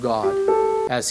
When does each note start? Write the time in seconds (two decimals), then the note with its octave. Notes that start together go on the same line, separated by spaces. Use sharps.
0.23 G4
0.48 A4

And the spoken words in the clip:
God as